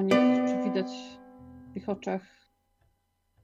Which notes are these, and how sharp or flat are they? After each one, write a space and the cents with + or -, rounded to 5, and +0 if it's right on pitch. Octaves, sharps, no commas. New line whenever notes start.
B3 +40 D5 +25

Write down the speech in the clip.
nich, czy widać w ich oczach,